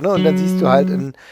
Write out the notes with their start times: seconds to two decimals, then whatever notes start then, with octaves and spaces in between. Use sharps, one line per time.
0.17 F#3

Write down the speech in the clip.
Ne? Und dann siehst du halt in